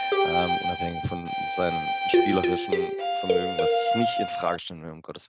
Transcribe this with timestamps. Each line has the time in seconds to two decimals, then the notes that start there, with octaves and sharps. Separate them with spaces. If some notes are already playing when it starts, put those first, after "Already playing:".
Already playing: G5
0.12 G4
1.28 G5
2.14 F4
2.43 F4
2.72 G4
3.00 F5
3.30 A4
3.59 A#4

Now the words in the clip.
ähm, unabhängig von seinem spielerischen Vermögen, was ich nicht in Frage stellen will, um Gottes